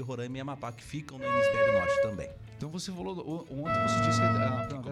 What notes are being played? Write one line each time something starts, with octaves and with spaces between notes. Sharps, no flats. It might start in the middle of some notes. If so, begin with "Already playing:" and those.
C#5
F#2 A2 A#3 E5